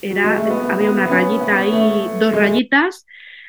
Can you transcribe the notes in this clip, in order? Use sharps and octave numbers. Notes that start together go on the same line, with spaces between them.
F#3
G#3
A3
B3
B3
B3
C#4
B3
A3
G#3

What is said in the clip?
era, había una rayita ahí, dos rayitas,